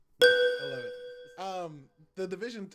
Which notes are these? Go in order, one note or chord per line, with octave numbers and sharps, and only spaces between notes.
B4 G6